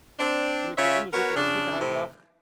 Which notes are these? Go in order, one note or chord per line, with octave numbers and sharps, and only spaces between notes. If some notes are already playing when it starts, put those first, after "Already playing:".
C4 D4
C#3 F4 C#5 E5
B3 F#4 A#4 B4 C#5
F2 C#3 D4
A2 C3